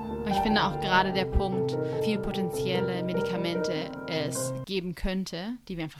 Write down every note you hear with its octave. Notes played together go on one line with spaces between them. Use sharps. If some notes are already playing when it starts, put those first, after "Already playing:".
Already playing: D2 A#3 A5
A#3
G3 G5
A5
G5
D3
F5
A#3
D#5
G3
G4
C3 A4
G3 G4
C3 A4
D#3 A#4
D#3 A4
G3 A4
G4
G3 A4
C3 A4
G3 A#4
D#4
G3 A#4
G3
D#4 A#4
C4
C4
C3
C3 C5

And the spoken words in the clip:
ich finde auch gerade der Punkt, viel potenzielle Medikamente es geben könnte, die wir einfach